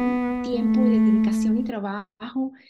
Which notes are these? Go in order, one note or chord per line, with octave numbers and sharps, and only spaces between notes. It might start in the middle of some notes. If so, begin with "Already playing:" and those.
Already playing: B3
A3